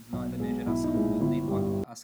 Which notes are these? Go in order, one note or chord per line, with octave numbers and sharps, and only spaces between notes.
B1
B2 G#3
B1 E4
D#4
A#2 G#3 E4
G1 E4
G2 G3